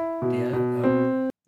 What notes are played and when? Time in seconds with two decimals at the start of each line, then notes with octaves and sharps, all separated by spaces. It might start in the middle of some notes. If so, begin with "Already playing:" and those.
Already playing: E4
0.22 B2
0.53 B2
0.84 C4